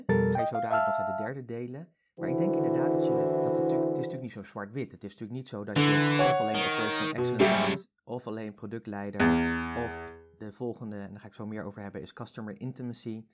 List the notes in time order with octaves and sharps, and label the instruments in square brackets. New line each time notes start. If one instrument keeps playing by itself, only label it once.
[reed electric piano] F2 B2 G3 A4 A#4 A6
D#5 G5
F5
E5 F5 A5 E6 F6
[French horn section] D3 E3 E4 F#4 C5
[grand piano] D3 [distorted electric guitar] E3
[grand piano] C#5 F#5
[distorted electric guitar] D#3
[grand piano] B2
[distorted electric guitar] F#2 C#3 [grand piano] G3 G4 E5
[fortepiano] E2